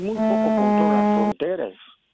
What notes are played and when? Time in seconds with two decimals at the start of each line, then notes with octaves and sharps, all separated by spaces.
0.17 A3
0.58 G#3